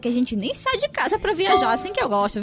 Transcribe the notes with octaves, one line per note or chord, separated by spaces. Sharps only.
G4 F#5 D6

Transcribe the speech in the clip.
que a gente nem sai de casa para viajar, assim que eu gosto,